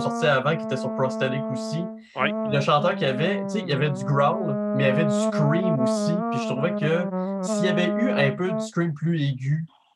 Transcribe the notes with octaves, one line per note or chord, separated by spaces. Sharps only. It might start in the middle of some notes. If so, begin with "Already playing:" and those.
Already playing: A#3
A3
G#3
A3
G#3
G#3
F#3
G3
G#3
G3
F#3
E3
F#3
G3
G#3
A3
G#3
A3
G#3
A3
A3
A3
G#3
A#3
A3
A3
G#3
G#3
G3
F#3
G3
F#3
A3
G#3
A3